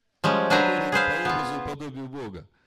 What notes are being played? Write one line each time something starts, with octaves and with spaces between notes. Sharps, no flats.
F3 G3 G#3 C#4
F#3 D4 B4 C5 G#5 A#5
G#4 B4 C5 F5
B3 F4